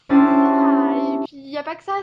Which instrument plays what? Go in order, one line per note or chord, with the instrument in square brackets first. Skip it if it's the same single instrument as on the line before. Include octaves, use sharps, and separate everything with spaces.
[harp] C#4 D4 E4 G4 C5 A5